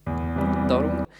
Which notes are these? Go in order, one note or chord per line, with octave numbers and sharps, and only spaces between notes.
E2
C3 E3 G3
E2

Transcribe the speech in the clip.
Darum